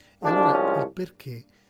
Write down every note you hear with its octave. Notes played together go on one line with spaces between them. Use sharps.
C2 C3 F3 G#3 D4
C#4